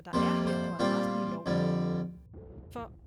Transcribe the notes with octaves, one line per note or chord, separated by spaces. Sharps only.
F2 C3 G3 A#3 C5
C5
A#2 G3 C4 F4
F2 D3 G3